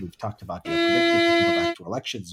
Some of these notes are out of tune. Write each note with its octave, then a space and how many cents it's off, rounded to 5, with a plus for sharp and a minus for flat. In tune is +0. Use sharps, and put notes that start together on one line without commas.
E4 +45